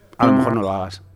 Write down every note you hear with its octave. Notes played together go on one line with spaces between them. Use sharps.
C3 C4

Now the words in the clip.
a lo mejor no lo hagas.